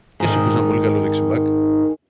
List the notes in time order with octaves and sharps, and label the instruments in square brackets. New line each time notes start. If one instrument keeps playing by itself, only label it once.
[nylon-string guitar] G#2 D#3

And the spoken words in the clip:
Και εσύ που είσαι ένα πολύ καλό δεξιμπάκ.